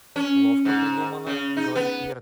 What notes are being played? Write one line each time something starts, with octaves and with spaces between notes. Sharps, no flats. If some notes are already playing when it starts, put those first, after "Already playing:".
C#4
G#2
C#3
D#4
B3